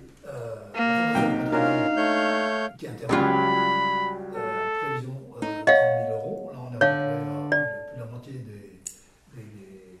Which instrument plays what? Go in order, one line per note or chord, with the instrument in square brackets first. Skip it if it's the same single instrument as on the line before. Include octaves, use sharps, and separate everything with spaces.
[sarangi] A#3
[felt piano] B1 C3 G5 [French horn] D#4
[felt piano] A#3 D4 F#4 [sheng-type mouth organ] C#4 F4 A#4 [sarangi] F5
[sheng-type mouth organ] A3 C#5 G6
[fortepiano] C#2 C#3 [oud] F#3 G3 F4 [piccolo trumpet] B5
[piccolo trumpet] A4
[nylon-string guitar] D#4
[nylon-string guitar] C#5 F#5 [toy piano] D#5 F5
[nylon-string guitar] D3 [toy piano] C#5 F5
[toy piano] D5